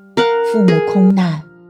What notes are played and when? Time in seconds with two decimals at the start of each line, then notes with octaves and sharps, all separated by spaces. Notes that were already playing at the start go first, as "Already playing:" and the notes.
0.17 A#4 F5 F#5
0.68 G#4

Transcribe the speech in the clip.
父母空难，